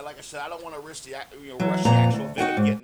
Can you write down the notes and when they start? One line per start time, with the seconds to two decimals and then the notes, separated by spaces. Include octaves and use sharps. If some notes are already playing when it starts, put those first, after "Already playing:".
1.60 E3 F#3
1.85 F2 A#2 B3 A#5
2.13 D2
2.38 D#4 F#4 F#5 G5
2.57 G#2